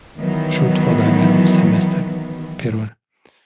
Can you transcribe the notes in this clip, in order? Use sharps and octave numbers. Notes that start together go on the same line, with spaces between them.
D#3 E3 F#3 B3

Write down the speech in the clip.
22 dagar av semester per år.